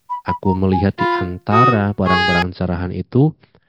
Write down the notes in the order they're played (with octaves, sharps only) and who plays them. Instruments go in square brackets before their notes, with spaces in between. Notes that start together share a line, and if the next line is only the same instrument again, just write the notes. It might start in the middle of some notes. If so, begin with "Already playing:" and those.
[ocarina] B5
B5
A#5
G#5
[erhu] F4 [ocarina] B5
[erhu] F#4 [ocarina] D#6
[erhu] G#4 [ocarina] C#6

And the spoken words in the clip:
Aku melihat di antara barang-barang carahan itu,